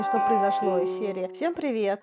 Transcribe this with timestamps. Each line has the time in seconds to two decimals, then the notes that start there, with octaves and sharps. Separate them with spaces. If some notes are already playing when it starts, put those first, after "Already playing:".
Already playing: D4 G4 C5
0.16 G#3
0.62 F#3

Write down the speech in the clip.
что произошло из серии. Всем привет!